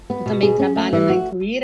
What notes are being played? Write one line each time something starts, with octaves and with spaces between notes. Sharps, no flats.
B3
B2
G#4
C#4
A3
E3
F#4